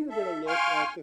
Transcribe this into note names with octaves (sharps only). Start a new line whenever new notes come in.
A4 E5
F5 G5 G#5 C6 C#6 F6